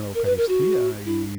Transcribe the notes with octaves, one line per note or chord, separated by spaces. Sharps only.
A#4
B4
A#4
F#4
E4